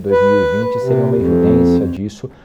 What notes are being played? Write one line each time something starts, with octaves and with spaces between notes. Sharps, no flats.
B4
C3
F2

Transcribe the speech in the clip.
2020 seriam uma evidência disso